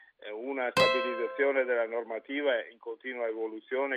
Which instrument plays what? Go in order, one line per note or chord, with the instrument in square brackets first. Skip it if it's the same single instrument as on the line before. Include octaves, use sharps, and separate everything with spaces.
[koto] C5 E5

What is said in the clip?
una stabilizzazione della normativa in continua evoluzione.